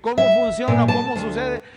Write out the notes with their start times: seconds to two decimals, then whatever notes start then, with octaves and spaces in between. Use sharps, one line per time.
0.18 E5
0.68 A#2
0.88 A5
1.16 D2